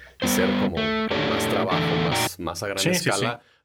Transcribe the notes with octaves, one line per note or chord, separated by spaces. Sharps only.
G3 B3 C5
A3
A2 D4 G4 A4 C#5
D3 E3 A3 D4 A4
A#2 D#4 F#4 D5 G5 A#5